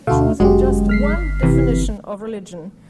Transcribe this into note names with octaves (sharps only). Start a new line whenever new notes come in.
D2 B2 D3 A3 F#4 F5
G1 F#2 G#3 F#4 G4
F6 B6 C7
C3 E3